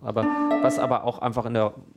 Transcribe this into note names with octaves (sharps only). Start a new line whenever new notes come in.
D4
E5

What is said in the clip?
Aber was aber auch einfach in der